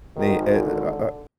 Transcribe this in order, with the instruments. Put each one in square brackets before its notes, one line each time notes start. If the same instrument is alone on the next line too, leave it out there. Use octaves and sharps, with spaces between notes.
[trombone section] G#1 [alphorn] D#3
[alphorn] D3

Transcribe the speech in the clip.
Niin, e, ä,